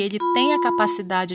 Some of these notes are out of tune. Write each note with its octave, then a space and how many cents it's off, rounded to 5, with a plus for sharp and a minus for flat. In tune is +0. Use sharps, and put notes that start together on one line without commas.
F4 +0 B5 +0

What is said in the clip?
ele tenha capacidade